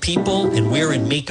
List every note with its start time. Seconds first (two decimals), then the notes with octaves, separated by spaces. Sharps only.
0.16 B1 B2 G3 G4
0.34 E4
0.44 G4
0.52 E4
0.64 E4
0.70 D#4
0.83 D#4
0.88 C#4